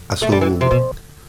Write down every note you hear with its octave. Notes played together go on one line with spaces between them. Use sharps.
A3
G3
E3
C3
B2